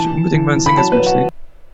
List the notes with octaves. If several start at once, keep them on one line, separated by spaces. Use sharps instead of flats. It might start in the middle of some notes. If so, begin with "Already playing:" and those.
Already playing: E3 A5
E3
E3
E3
B5
F#3 A5
B4
F#3
F#4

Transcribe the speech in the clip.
ich unbedingt mal ein Singles-Match sehen.